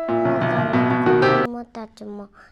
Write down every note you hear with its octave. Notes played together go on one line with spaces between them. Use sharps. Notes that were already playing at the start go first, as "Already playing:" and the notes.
Already playing: E4
A#2
B1
B1
B1
B2
B2
D#3 F#4
C3 G4